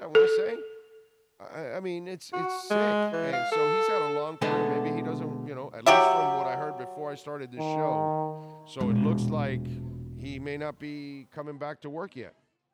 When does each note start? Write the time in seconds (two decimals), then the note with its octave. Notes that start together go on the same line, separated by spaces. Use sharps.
0.15 A4
2.33 F#4
2.70 G#3
3.13 E3
3.33 F5
3.52 A4
4.42 B2 D3 G#3 A3 B3 A4
5.86 F#3 G4 E5
7.58 D#3
8.80 E1 A#2